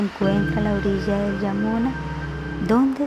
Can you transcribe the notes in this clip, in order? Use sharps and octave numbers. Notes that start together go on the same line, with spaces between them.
C2 D3 E3 G6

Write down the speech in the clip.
encuentra la orilla del Yamuna? ¿Dónde